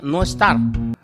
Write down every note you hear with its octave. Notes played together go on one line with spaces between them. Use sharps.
B2
A#2
A#2